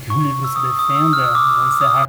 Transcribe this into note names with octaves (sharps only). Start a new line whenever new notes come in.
C#6
E6
D#6
D#6
D#6
E6
F6
E6
D6
D#6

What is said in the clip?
que o livro se defenda, vou encerrar